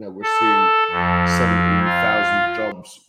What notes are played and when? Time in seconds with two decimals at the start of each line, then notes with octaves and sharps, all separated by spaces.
0.22 A4
0.91 F2
1.85 F4